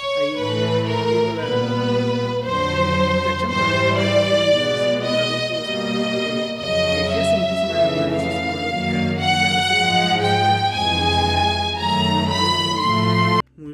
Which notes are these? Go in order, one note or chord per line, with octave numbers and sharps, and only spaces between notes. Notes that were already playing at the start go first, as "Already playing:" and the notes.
Already playing: C#5
A2 E3 A3 B4
A#4
A#2 G3 B3 B4
F2 D3 F#3 C5
G#2 E3 G3 C5
D5
B2 G#3 B3
D#5
B2 G3 A#3 D#5
F2 C#3 F#3 D#5
E5
F2 C#3 E3 A3
F5
F#2 D#3 F#3 A#3
F#5
G#2 F3 G#3
G5
F2 C3 E3 G#3 G#5
F#2 D#3 F#3 A3 A#5
B5
A2 F3 A3 C6